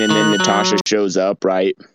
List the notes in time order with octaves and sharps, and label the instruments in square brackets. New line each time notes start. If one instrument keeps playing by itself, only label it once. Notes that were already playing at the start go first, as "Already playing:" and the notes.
Already playing: [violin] F#6
[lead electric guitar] D#3
F#3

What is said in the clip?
and then Natasha shows up, right?